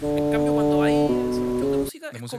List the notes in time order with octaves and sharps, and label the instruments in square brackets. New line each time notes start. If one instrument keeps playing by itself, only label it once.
[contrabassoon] D3
B2
C#3